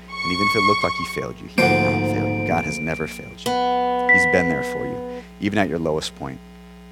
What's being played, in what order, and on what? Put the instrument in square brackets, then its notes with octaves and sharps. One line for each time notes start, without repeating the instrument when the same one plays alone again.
[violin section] C#6
[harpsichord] D2 F3 C5 [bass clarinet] G#2 [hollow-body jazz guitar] A#3 F#5 [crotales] D7
[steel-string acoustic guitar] B3
[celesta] B6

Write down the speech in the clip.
And even if it looked like He failed you, He did not fail you. God has never failed you. He's been there for you, even at your lowest point.